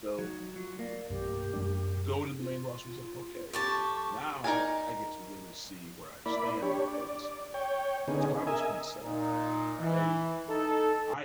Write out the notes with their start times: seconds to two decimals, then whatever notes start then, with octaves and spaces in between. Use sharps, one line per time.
0.18 F#3 D#4
0.56 F#3 F4
0.79 A#3 D5
1.10 B1 G2 G4
1.53 F#2 G3 D4
2.40 F4
3.53 F2 G4 A5 C#6
4.44 D#4 A#4 D5 G#5
6.26 A#3 E4 D5 B5
6.62 D4 G4 C#5
6.88 D5
7.54 C#5 G5
8.08 D3 B3 C#4 D#4 G#4
8.47 A#4 D#5 E5 G#5
9.03 A#2 D#4
9.80 E3
10.49 D#4 A4